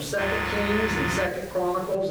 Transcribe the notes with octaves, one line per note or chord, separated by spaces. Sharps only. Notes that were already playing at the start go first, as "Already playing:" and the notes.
D2 G#2 F#3 F4 A6